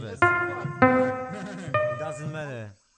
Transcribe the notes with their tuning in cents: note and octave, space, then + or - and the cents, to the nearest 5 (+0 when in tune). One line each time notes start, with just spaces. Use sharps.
F4 +5
C4 -40
D#5 -45